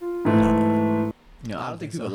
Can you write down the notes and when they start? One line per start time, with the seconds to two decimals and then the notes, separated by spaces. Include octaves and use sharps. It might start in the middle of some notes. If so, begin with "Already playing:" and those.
Already playing: F4
0.25 G#2 E3 A3